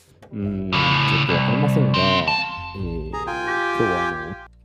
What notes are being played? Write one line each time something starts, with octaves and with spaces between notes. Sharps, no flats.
A2 C#3
C2
E3 C4
A5
G#4 A#5
F4 G5 G#5
G4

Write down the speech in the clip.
うん、ちょっとわかりませんが、えー、今日はあの、